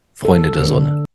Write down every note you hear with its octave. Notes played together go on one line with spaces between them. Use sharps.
A4
D3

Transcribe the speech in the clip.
Freunde der Ja. Sonne.